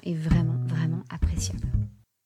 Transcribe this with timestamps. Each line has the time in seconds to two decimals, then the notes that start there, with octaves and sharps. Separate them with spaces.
0.31 B2
1.22 E2
1.37 F#2
1.53 A2
1.63 B2
1.73 G#2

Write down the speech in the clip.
est vraiment, vraiment appréciable.